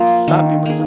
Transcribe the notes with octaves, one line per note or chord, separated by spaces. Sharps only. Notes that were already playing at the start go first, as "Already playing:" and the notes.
Already playing: F3 A#3 F4
D#3
A#3 G#4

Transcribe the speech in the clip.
sabe, mas eu